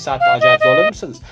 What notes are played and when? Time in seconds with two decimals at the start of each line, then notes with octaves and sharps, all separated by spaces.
0.20 F5
0.41 D#5
0.61 D#5